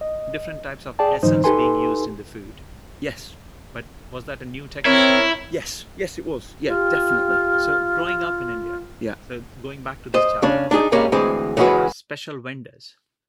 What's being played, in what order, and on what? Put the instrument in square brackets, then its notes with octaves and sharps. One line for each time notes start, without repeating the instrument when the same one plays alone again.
[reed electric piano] D#5
G#4 D5 G5 A5
G#2 D3 E3 F#3 D#4 C5
D#4 G4 A4 B4 G#5 C6
[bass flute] C4 [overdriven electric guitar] E4 [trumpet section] A#4 C#5
[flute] F4 [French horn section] G4
[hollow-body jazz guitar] C5 D#5
C#3 C#4 D4
D4 D#4 G#4
G2 G3 G#3 A#3 C#4
D2 E3 G#3 C4 G#4
E3 G#3 C#4 D#4 F#4 B4